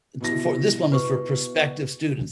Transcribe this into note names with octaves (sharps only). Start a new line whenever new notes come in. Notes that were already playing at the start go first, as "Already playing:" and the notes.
B2 E4 A#6
B4 C#6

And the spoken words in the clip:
for this one was for prospective students.